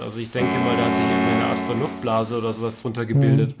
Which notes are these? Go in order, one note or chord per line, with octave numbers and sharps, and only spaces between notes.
F#2 A3